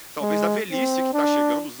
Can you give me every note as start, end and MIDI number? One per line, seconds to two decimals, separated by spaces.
0.21 0.56 56
0.72 1.11 60
1.13 1.65 62